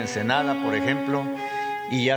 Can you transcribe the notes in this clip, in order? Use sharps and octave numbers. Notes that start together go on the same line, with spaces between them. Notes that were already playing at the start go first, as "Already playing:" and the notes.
Already playing: B3
C#4
G#4